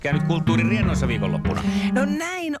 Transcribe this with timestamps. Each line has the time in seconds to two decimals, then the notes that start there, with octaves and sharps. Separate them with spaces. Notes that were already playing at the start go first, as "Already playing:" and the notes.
0.12 D#3 F#3
0.47 A2 C3 A#3
0.82 F1 C#2 F#2 F#3
1.09 D#3 G#3
1.44 E2 G2
1.64 G3 G#3